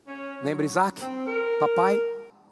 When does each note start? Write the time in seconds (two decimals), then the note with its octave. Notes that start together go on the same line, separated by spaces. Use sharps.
0.07 C#4
0.42 F#3
1.01 C4
1.27 A#4